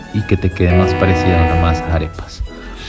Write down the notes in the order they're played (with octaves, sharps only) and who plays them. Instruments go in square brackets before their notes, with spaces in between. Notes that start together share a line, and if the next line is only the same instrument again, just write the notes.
[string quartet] D#3 E3 [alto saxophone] B3 [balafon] F#4 D#5 F5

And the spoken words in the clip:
y que te quede más parecida a una masa de arepas.